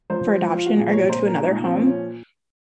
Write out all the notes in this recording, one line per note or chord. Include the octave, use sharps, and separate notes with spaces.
F3 C5
F3
F4
F#4
A#2 G#4
C#5
A#2 C5
A#4
A#2 D#4
C4
F3
C#4